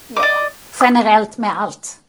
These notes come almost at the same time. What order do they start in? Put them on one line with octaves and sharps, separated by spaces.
D6 D#5 D5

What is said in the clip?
Ja, generellt med allt.